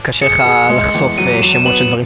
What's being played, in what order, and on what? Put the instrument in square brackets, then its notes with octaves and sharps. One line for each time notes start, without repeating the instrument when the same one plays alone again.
[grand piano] G#4 [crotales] C#7
[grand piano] G#4
G#3
E2
[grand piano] F#3 [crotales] D#7
[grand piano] F#3 [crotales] E7
[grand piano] B3 [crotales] F#7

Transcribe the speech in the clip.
קשה לך לחשוף אה, שמות של דברים